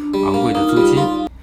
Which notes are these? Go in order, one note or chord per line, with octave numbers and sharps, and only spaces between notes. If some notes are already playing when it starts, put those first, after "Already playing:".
Already playing: D4
G3
A#3
A#3 D#4
F4
G3
D#4
F4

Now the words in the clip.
昂贵的租金。